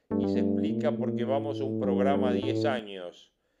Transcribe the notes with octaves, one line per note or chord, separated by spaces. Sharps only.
G2 A3
G3
A3
A#2
A#2
A2
G2 G3
A3
A2 A3